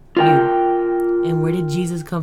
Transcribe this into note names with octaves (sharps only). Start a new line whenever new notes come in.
F4 A#4 G5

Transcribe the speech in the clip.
you. And where did Jesus come